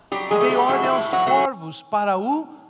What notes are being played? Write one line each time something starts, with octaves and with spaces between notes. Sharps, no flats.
F#3 G3 G4
G#3 G#4
A3
G3 G4
A2 F#3 F#4
E3 E4
A2
F#3 F#4
F#3 A3 F#4